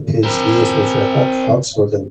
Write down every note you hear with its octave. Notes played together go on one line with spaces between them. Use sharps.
C4 A#4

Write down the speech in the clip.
PhD, especially at Oxford, than